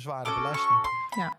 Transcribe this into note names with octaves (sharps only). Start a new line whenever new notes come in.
C#4 F#4 A4 D6
C#6
C6
B5